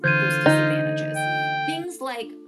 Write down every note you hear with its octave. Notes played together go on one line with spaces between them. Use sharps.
D3 E3 F4 C5 G6 G#6 D#7
D3 D#4
G5